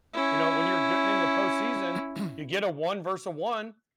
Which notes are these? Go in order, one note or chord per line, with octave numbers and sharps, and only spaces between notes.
C#4 E4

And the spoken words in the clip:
You know, when you're getting into the postseason, you get a one versus a one,